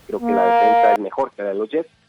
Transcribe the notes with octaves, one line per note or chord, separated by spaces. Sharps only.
A#3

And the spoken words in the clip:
Creo que la defensa es mejor que la de los Jets